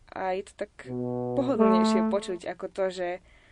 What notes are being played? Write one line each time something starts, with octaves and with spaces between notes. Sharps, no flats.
B2
A3